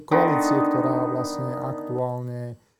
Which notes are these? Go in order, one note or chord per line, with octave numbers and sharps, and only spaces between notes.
D3 D#3 B3 D#4